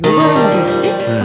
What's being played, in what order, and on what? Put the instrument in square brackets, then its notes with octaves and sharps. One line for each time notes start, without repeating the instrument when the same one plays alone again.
[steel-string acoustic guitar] D#3
D4
G3
F2
G3
G3
G3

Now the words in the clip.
요가를 하고 있지? 네.